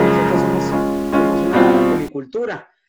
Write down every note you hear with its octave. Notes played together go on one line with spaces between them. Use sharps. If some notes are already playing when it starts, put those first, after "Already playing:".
Already playing: F#2 C#3 F3 G#3
F#2 C#3 F3 G#3
G#3 C#4 F4
G#3 C#4 F4
B2 G3 C4 F4